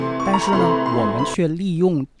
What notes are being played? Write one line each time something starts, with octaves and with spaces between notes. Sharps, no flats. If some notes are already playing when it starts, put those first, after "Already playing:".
Already playing: C3 E3 A3 C6
C#6
A#5
B5
C3 E3 A3 C6
C6
B5